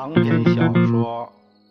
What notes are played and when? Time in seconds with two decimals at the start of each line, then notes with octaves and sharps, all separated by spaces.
0.16 A#2 F3
0.31 E3
0.46 A#2 F3
0.61 E3
0.75 A#2 F3